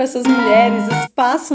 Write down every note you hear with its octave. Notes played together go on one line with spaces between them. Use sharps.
C4 A#4 F5
B5
G#3
D#3 A#4 F#5